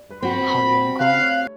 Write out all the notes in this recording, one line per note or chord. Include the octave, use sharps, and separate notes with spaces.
C4 F#4 B5
F5 F#6